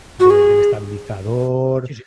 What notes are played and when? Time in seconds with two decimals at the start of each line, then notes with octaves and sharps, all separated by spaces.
0.20 F#4
0.30 G#4